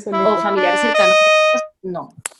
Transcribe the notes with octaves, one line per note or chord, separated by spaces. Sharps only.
E4
D4
D#5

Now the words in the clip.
o familiares cercanos, no,